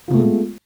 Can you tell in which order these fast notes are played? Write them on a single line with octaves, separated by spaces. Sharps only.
F4 B3 A3 G#3